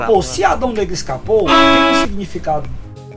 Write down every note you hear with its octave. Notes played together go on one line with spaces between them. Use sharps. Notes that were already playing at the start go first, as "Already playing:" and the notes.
C#4 E4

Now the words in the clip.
Caramba. Se Adão Negro escapou, tem um significado